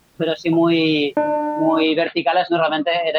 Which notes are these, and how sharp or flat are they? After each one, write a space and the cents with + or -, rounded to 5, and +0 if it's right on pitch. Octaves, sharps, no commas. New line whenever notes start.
D4 +35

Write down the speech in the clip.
pero sí muy, muy verticales, normalmente